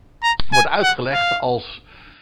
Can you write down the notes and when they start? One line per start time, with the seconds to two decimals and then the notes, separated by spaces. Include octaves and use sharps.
0.23 A#5
0.53 G#5
0.83 F#5
1.13 F5